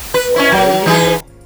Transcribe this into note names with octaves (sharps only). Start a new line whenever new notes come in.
B4
C#4 E4
F#3
E3 D#4 G#4